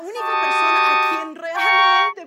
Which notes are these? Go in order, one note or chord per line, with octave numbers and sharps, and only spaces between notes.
F#4 G4 D#5 A5 C#6 D#6
F5 G5 A#5 C#6